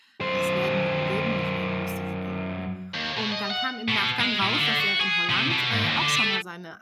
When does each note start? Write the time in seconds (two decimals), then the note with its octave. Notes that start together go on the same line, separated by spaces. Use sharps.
0.21 F#2 C5
2.94 D#2
3.17 B2
3.31 D#5
3.50 F#5
3.88 B2
4.20 G#3
4.42 A#2
4.58 D3
4.80 F#4
5.01 G#4
5.29 C3
5.50 B2
5.71 G#2
5.84 D#2
6.00 D3
6.15 A3